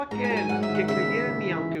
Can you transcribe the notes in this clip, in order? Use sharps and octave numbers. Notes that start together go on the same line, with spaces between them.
G#2 A#5
G#5
F#3 A#5
G#5
G#2 F#5
E5
D#3
F#5
C#3 E5
B3
C#3
E3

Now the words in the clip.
aquel que creyera en mí aunque